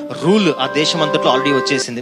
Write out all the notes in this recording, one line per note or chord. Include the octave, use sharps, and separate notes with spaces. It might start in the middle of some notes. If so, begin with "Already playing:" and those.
Already playing: D4
C5
G3
C5
G4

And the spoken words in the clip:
రూల్ ఆ దేశం అంతట్లో ఆల్రెడీ వచ్చేసింది.